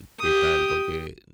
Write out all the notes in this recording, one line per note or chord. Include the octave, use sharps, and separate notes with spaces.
G4 D#6